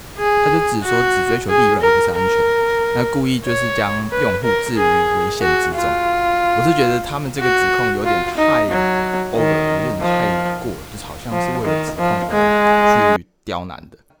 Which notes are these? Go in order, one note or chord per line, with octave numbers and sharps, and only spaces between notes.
G#4
F#4
G#4
A#4
A#4
C#5
B4
A#4
G#4
F#4
F4
F#4
F4
D#4
F#3
D#3
F3
F3
D#3
F3
G#3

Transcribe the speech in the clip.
他就只说只追求利润，而不是安全。那故意就是将用户置于危险之中，我是觉得他们这个指控有点太 over 了，有点太过了，就好像是为了指控而 去刁难的。